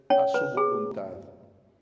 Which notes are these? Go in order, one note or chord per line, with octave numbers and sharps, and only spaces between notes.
C#4 C#5
B4
G#4